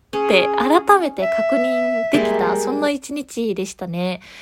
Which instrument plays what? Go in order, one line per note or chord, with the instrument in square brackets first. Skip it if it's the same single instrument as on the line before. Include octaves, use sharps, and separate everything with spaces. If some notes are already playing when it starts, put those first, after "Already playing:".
[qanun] C#4 [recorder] G#4
[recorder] E5
[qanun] G3 G#3 A#3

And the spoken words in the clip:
って改めて確認できた、そんな一日でしたね。